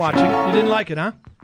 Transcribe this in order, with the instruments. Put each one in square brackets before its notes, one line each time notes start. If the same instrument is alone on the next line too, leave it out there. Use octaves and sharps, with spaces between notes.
[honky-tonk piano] A1 C#4 F5 [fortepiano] B3 F4
[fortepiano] A4 A#5 C#6
A3 B3 A4